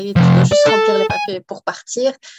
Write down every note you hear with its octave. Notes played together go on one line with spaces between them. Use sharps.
C3 F3
D5
A4
G#5